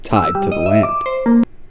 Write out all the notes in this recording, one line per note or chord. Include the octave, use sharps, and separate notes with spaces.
E6
G3
D#5
E5
D6
C5
A#3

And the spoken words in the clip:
tied to the land.